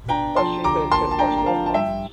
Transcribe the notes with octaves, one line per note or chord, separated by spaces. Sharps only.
D4 G5 A#5
F3 A5 C6
D3 A#5 D6
A#3 A5 C6
A5
D4 G5 A#5
A#5
F3 F5 A5
A5
G2 E5 G5